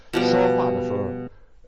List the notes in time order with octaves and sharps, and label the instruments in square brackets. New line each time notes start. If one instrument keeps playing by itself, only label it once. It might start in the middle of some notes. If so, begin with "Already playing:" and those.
[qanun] B2 F3 G3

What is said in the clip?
说话的时候，